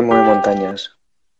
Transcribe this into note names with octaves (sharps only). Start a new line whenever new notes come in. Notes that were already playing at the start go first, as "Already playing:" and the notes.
G4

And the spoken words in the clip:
mueve montañas.